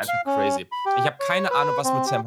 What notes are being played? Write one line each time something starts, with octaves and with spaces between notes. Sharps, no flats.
F5
C#4
B5
G4
C#5
B4
C4
G4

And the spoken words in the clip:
Das ist einfach crazy. Ich habe keine Ahnung, was mit Sam